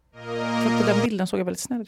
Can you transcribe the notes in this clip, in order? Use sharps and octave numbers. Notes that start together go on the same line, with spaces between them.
A#2 A#3 A#4 D#5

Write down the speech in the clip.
för på den bilden såg jag väldigt snäll ut.